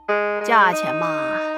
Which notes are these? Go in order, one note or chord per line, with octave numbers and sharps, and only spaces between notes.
G#3
G#3
D#4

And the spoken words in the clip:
价钱嘛